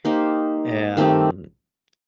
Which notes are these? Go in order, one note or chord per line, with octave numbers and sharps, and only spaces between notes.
A#3 D#4 G4 C5
D#3 A3 C4 G4